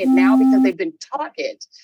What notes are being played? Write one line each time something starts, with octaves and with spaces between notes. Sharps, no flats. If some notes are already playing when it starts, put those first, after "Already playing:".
C4